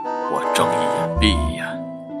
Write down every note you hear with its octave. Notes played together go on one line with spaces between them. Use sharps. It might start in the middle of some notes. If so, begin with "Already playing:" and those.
B3 D#4
D#4 G#4 A4 D5
D2 F4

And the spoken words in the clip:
我睁一眼闭一眼，